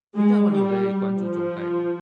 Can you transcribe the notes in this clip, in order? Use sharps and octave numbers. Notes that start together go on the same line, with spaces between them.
G#3
G3
F3